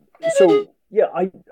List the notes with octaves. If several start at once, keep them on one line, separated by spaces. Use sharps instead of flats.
E5
C#5
G#4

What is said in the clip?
so yeah, I